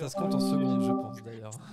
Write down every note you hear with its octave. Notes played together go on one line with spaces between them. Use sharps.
G3 C4 G4